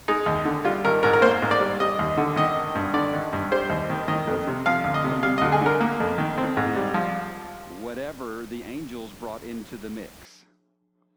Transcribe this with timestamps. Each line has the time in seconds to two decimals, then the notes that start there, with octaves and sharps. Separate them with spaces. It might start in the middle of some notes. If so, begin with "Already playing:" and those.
0.08 G#3 D#4
0.26 D#2
0.45 D3
0.64 G3 F4
0.85 G#1 A#4
1.03 G#2 A#4
1.13 A#4
1.22 A#3 C5
1.42 G#2
1.51 D5
1.60 G3
1.80 G3 D#5
1.99 D#2
2.18 D3
2.36 D#3 D#5
2.56 G#1
2.75 G2
2.94 D3 D5
3.14 G#1
3.33 G2
3.51 G3 C5
3.70 D#2
3.90 D#3
4.08 D#3 D#5
4.27 F2
4.47 C3
4.66 F3 F5
4.84 D2
4.94 D#5
5.04 C3
5.23 G3 F5
5.38 D#5
5.42 D2
5.52 G#4
5.61 D3 A#4
5.81 A#3
6.00 F2
6.18 D#3
6.38 C4
6.57 G#2
6.76 G3
6.94 F3